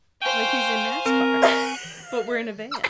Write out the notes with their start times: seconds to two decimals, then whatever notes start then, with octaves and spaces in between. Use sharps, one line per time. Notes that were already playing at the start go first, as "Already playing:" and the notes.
0.22 C5 F5 G5 G#5 C#6
1.06 C4 A#4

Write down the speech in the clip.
like he's in NASCAR, but we're in a van.